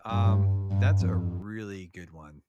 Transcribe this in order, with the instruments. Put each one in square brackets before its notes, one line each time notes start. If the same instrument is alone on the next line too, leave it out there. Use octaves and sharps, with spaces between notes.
[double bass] G2
G2
F2